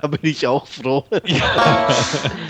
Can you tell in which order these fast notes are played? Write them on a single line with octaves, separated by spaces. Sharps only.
A#3 C#5 A3 E4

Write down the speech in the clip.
da bin ich auch froh. ja.